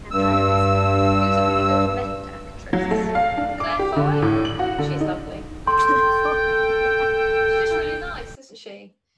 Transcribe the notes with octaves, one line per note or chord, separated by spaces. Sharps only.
G2 E6
F#3
A3
F5
D4
D6
G4
D3
A2
F#7
F#4
D3
D#4
A4 G5 C6